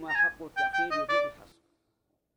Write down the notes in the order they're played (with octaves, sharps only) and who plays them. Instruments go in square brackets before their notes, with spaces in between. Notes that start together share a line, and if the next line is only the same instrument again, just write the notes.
[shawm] A#5
G#5
G5
G5
D#5
D5